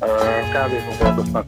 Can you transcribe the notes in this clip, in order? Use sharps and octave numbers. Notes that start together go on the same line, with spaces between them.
A#2 G4 G#4
F3 A#3 E4 E5